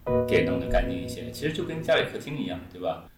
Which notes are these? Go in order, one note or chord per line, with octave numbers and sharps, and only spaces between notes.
D#2 A2 A#3 F#4 B4 D#5